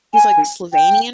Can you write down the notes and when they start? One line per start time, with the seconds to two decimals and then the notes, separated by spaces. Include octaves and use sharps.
0.14 G#5
0.73 G5